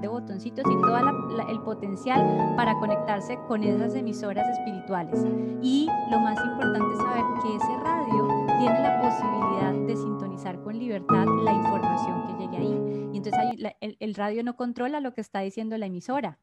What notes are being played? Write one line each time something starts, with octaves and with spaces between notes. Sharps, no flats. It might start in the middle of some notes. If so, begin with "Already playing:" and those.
Already playing: A2
C#3 F#3 A3 C#6
D#6
D#6
D#3 F#3 A3 G#5
A5
B5
D#5
B2 G#3
F#5
B2 A3
G#5
G#5
F#6
B2 G#3 F#6
C#6
C#6
B5
B5
A5
B5
C#3 G#3 B5
A5
G#5
E5
F#5
A5
B5
C#6
C#3 G#3
A2 E3 A3 D#6
C#6
A5
A5
G#5
C#3 G#3
F#5